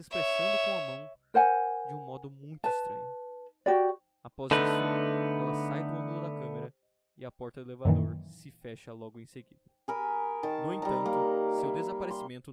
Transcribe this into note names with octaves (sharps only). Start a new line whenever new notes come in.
C#5 E5
A#4 C5 F#5 G#5
B4 A5
F#4 G4 D5
D3 A3 B3 D#4 B4
F#2 A#2 D#3 E3
G#4 A#4 B5
D#3 A5
G3 A#5
A#3
E5
C6